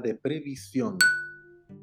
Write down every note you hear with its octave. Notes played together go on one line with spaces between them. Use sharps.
F#6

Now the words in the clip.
de previsión.